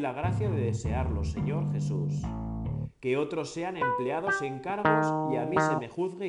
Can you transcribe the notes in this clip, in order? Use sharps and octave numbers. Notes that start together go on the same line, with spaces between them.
G#2 C3 F3 A#3
G#2 B2 G#3
F#1 D#2 A3
D3 G3 A#3
A1
D1
B4
G4 G5
D#3
D#3